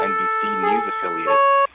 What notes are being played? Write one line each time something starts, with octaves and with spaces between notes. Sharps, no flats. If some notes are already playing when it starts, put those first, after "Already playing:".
Already playing: A4
G#4
A4
C#5